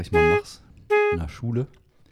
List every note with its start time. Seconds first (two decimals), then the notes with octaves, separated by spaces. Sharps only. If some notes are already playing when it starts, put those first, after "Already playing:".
0.13 G#4
0.90 G#4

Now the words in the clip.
ich mal, machst in der Schule.